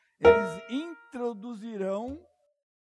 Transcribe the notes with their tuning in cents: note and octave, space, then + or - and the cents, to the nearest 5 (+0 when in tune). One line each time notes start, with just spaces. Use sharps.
A#4 +0 E5 +0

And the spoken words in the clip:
eles introduzirão